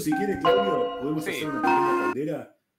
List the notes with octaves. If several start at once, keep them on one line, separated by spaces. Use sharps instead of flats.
C#4
B4 F5 C6
D#4
C#4 F4 A#5